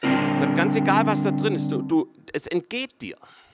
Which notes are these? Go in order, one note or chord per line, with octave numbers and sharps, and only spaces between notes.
D3 G3 C4 D4 E4 A#4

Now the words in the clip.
dann ganz egal, was da drin ist, du, du, es entgeht dir.